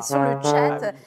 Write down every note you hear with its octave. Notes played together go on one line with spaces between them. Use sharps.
C#3
D3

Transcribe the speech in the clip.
sur le chat. Ah oui.